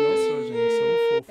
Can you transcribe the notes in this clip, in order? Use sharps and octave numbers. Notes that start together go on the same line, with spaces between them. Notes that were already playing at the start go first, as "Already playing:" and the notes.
Already playing: A4
A#4